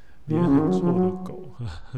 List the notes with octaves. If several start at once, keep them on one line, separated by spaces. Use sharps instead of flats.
D#3
F3
C#3
D#3
F#3
F3
F#3